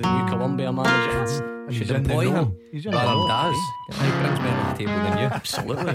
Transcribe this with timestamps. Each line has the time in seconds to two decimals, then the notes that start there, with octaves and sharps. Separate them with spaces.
0.03 F#3
0.85 A#3 F4
2.93 D5
3.06 B5
4.00 C#3 F3
4.39 G2 C3
4.87 G#3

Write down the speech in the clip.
the new Colombia manager. That's, And Should in the employ him He's in rather the than. Daz. He brings me to the table than you. Absolutely,